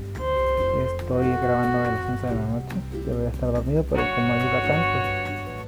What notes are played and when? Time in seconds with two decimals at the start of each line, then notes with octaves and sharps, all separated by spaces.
0.21 C5
1.15 F#4
3.95 F#4 C#5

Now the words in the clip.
Estoy grabando a las 11 de la noche. Debería estar dormido, pero como hay huracán, pues